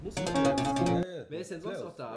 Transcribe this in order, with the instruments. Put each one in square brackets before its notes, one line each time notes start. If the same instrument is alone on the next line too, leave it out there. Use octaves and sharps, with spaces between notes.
[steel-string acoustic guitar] F#3
F3
[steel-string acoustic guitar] D#3 [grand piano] C#4
[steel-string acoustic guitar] C#3
[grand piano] C#4
[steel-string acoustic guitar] C3
[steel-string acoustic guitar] C#3 [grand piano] C#4
[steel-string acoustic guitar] C3
[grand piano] F3
[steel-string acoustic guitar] A#2